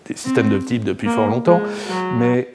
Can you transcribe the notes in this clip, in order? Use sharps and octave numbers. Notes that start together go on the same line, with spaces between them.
C4
A#3
G#3
F#3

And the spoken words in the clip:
systèmes de type depuis fort longtemps, mais